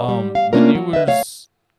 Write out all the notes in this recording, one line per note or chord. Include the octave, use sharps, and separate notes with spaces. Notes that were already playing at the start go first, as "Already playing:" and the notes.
G3
F5
A3 A#3 C#4 D4 F4 A#4
F#3
B4 D#5 E5
A3 C#5 F5